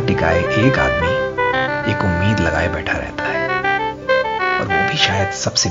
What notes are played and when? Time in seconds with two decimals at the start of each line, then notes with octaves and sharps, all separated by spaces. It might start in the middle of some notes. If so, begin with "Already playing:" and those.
0.16 A4
0.31 C5
0.42 C5
0.47 D5
0.62 C5
0.77 D5
1.01 B4
1.07 C5
1.38 B4
1.53 C4
1.67 D4
1.83 D4
3.18 D4
3.33 E4
3.48 F#4
3.64 G4
3.79 A4
4.09 C5
4.24 A4
4.39 F#4
4.70 G4
4.99 G4
5.11 A4
5.20 G4